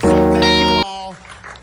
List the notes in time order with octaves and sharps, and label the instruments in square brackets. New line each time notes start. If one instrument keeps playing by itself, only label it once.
[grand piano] D#2 D#3 F#3
[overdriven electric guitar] A#4